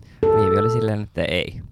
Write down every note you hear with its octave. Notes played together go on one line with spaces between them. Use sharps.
A4